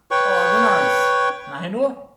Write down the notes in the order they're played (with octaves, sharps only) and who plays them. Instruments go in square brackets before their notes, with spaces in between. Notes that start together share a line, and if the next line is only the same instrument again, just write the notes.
[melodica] B4 C#5 G5 C#6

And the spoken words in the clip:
ao lado do Norris. Na Renault,